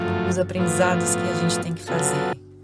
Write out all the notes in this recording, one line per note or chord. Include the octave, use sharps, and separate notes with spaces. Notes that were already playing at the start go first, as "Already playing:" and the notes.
Already playing: F#2 F3 A3 F4
A2 F3 B3 F4
C#3 F#3 B3 F4 A4